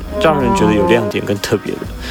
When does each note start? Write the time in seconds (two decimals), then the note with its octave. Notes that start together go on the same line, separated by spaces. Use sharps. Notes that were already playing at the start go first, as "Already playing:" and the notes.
0.09 G#3
0.26 G3
0.41 G3
0.56 F3
0.73 F3
0.96 G#3